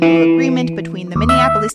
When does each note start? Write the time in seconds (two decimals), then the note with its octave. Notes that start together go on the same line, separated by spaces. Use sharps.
0.02 E3
1.16 D#2
1.29 E5